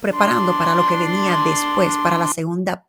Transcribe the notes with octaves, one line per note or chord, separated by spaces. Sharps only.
D4 C6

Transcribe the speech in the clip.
preparando para lo que venía después, para la segunda